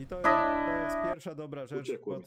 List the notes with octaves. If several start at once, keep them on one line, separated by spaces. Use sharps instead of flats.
D4 E4 D#5